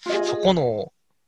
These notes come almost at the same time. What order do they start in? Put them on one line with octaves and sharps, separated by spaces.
F4 D#5 G#4